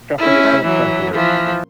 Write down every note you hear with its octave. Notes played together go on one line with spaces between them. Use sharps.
C#4 E4
E3 F#3
E3 F3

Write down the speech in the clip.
Crapping yourself Um, special.